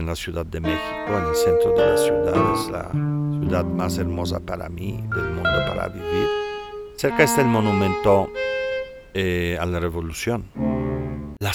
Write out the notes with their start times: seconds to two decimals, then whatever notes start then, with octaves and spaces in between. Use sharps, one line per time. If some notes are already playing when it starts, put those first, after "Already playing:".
0.64 A3 D#4
1.07 A#3
1.78 C#3 D4
2.35 A2 E3 A3
2.93 D3
3.46 F2 G3
4.71 A2
5.12 F4 G4 A#4 F6
5.45 C#2 E3 G3 C5 E5 F6
6.02 G#4
7.08 A#3
7.63 G#4
8.35 C5
10.57 D2 C3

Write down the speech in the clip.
en la Ciudad de México, en el centro de la ciudad, es la ciudad más hermosa para mí del mundo para vivir. Cerca está el monumento eh, a la revolución. La